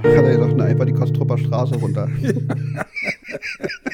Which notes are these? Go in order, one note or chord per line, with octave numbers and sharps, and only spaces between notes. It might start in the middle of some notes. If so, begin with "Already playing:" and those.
A#2 D3 A#4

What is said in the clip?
Hat er gesagt, na, einfach die Kostropper Straße runter.